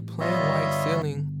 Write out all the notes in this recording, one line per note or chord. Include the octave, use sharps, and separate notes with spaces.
G3 B3 F4 C#5 D#5 E5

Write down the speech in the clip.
plain white ceiling